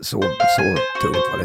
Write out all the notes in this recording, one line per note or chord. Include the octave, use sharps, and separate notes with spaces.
C5
F5
G#5
C5
F#4
C5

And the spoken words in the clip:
så, så tungt var det